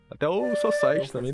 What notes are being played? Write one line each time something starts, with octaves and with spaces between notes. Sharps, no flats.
D5